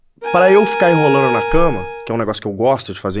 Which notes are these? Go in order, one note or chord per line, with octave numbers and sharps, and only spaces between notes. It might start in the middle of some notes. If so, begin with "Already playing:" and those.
A#4 G#5